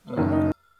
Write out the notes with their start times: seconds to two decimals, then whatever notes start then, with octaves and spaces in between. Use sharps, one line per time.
0.16 F#1 F#2 D#3
0.32 D#4